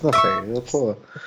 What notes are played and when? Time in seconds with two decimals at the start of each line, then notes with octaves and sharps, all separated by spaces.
0.13 E5
0.15 D6
0.18 C#6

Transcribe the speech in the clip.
não sei. Eu tô,